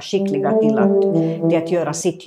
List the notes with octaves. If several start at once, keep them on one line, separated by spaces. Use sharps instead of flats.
G3
A3
G3
E3
E3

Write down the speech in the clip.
skickliga till att, till att göra sitt